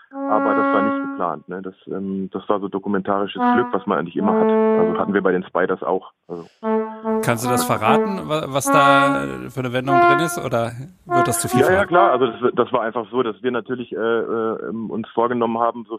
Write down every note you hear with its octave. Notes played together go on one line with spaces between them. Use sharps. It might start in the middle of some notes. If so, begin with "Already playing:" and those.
C#4
B3
A3
A3
A3
B3
A3
C#4
F4
F4
F#4
F4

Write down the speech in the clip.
Aber das war nicht geplant. Ne? Das, ähm, das war so dokumentarisches Glück, was man eigentlich immer hat. Also hatten wir bei den Spiders auch. Also, Kannst du das verraten, was da für eine Wendung drin ist, oder wird das zu viel? Ja, verraten? ja, klar. Also das, das, war einfach so, dass wir natürlich äh, äh, uns vorgenommen haben, so